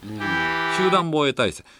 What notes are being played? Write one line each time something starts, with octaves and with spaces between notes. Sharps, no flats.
E3 G4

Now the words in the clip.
うん。集団防衛体制。